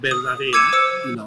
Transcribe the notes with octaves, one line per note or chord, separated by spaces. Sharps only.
D#6
D6 E6 G#6 C#7 D#7 E7
C5 E6 C#7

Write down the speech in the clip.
verdadera y la